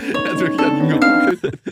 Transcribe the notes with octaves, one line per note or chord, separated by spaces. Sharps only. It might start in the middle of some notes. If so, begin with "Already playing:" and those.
Already playing: A3 B3
C#4 D#4 C#5
C#4 D#4
C4 D4 A4
B3 C#4
D#4
C4 D4 F5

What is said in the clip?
Er hat wirklich an ihm geruckelt,